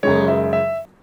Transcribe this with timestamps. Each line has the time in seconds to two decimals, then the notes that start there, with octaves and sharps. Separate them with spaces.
0.03 F#2 C#3 G#3 C#5
0.28 E5
0.53 E5